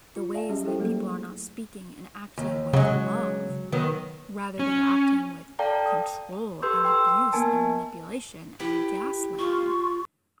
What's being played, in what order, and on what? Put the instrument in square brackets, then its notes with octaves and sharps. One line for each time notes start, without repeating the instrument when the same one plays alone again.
[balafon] F4
D5 E5 F5 G#5 A5
G3 C#4 G4 G#4 D#5
E4 G4 A4 C5 G5
F#3 G3 A3 A#3 G#4 A4
[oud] D#2
[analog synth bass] C#3 [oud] F#3 G#3
[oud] D#3 F#3 B3
[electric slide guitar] C#4
[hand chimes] A4 D5 F5 G5 A5 A#5
D#6
G4 A4 B4 C6 E6 G6
G5 C6 E6
A#3 B3 A#4 G#5 A5
[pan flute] E4 [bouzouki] G4 B4
[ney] F4 [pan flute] C#6